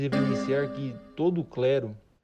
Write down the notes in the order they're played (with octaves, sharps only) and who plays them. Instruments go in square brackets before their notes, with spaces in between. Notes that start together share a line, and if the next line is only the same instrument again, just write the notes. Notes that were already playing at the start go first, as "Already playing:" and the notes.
[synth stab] G1 G#3 C4 D5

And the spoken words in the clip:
evidenciar que todo o clero